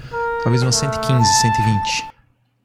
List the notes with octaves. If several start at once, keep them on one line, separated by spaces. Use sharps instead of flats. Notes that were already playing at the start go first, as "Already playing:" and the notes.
A#4
A3
A5